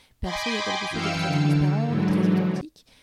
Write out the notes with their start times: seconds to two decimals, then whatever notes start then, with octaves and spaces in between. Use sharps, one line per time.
0.23 D#5 G5 G#5 B5 C6 D6
0.90 F#2 E3 F5 G5 E6 C#7
1.26 D3
1.86 G#2 D3 E3 F#3